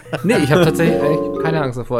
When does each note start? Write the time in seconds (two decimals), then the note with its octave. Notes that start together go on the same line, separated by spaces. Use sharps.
0.05 B2
0.30 D#2 G5 B5 F#6 G#6 A#6
0.62 F3 G3 C#4 D#4 F4
0.84 F4 A4 A#4 C#5 F5 G5
1.00 D4 A4 C#5 B5 C6
1.34 G4 G#4 D#6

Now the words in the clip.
nee, ich habe tatsächlich eigentlich keine Angst davor.